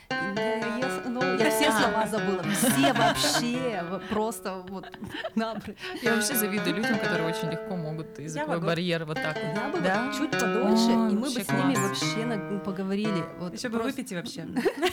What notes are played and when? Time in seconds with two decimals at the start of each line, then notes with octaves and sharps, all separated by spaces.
0.11 C4
0.37 A3
0.62 G#3
0.82 F#3
1.21 F#3
1.40 A3
1.79 G#3
2.17 F#3
2.43 D#3
2.70 C#3
2.96 C#3
3.15 C3
3.34 D#3
3.54 E3
3.72 F#3
6.06 G#3
6.31 F#3
6.57 G#3
6.83 C4
6.94 A3
7.04 G#3
7.15 A3
9.16 C4
9.36 A3
9.55 G#3
9.75 G#3
9.94 G#3
10.32 F#3
11.49 C#3
11.75 C3
12.02 D#3
13.05 E3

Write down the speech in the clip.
Я, я, я, ну, я все а. слова забыла, все вообще, просто вот Я вообще завидую людям, которые очень легко могут языковой барьер вот так вот. Я бы чуть подольше, и мы бы с ними вообще поговорили. Еще бы выпить вообще.